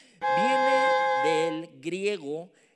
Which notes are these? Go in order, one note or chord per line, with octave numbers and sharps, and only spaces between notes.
C5 G#5